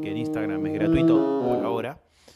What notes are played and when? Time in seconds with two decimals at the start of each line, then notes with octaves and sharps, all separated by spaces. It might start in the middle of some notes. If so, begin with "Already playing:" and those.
Already playing: D#3
0.61 D#3
0.79 E3
0.96 E3
1.14 C#3
1.41 B2
1.56 G2